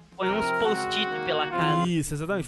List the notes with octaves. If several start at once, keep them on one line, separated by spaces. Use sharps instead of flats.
C3 F3 C4 A#4
C#3 G#3 C4 F#4
D#3 A#3
C#3 F3 C4 F4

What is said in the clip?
Põe uns post-it pela casa. Isso, exatamente.